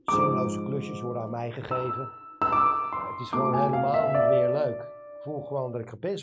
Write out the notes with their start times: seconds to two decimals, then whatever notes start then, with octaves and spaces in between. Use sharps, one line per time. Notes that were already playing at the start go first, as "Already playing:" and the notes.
0.08 G#2 F3 G#3 D6
1.71 E6
2.42 E6
2.52 D6
2.93 C6
3.33 B2 A3 D6
3.53 G#5
3.73 F5
3.94 E5
4.14 D5